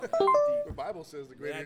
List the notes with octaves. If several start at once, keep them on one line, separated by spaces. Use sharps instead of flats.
E5
G4
C6
D5